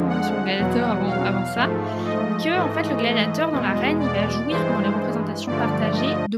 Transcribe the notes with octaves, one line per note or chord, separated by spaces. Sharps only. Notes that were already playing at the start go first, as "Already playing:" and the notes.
Already playing: F2 D3 F3 G#3
F#5
E2 B2 F#3
F5
G#2 F3 A3
D#5
G#2 E3 A3
E2 B2 G#3
D5
G2 E3 G#3 C5
G2 D3 F3 A3 D5
D#5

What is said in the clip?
moi sur le gladiateur avant, avant ça, que en fait le gladiateur dans l'arène, il va jouir dans les représentations partagées de